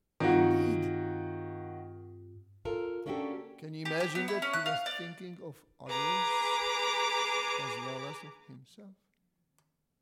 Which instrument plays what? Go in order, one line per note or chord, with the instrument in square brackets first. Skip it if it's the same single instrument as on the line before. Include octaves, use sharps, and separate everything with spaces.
[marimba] G2 C4 F4 [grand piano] D#3 A#3 F#4
[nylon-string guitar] F4 A4 A#4
A#3 C#4 D4 F#4 G4 A4
[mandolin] G4
G4
B3
E4
C#4
F#6
F5
D5
[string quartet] G#4 B4 A#5 D6